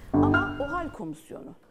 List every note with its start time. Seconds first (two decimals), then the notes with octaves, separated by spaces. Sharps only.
0.14 G1
0.34 F6